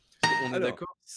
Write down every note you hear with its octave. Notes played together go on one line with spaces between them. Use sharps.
A#5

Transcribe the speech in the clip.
Parce qu'on est d'accord,